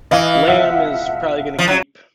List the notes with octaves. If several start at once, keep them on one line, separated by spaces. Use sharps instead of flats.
E3 D#5 F5
E5 F#5
F3
F#3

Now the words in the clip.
Lamb is probably going to keep